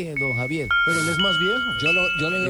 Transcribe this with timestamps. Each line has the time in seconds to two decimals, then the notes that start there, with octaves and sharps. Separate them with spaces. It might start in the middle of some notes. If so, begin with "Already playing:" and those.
0.16 C#7
0.71 F6
1.19 F#7
1.86 E7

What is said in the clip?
eh, don Javier. Pero él es más viejo. Yo lo, yo lo que